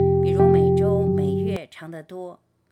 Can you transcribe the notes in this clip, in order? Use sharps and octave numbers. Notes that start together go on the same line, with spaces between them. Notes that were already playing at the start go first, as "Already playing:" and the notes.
Already playing: F2 C3 F3 G4
F2 C3 F3 G4
G2 D3 F#3